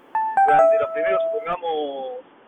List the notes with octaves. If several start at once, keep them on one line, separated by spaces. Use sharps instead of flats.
A5
G5
G5
E5